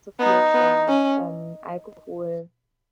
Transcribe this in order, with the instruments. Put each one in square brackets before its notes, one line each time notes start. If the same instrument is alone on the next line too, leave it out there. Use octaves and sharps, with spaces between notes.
[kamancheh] B3 [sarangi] D#4
[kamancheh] B3
C#4